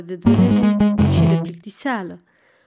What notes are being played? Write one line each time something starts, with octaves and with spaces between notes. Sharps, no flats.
G#2 A#3
F#3
G#3
G#3
G#3
F#2 C#3 G#3
E3